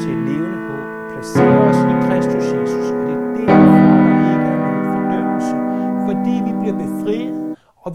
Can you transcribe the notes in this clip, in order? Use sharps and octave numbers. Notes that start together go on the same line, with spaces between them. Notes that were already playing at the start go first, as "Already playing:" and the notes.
Already playing: E3 A3
C#3 F3 G#3 B3
D#3 G3 B3 D#4